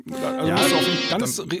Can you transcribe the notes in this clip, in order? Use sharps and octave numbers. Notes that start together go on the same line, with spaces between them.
C4
A#3 C#4 F4 F#4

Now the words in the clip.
also ja, musst du auf jeden dann, dann ist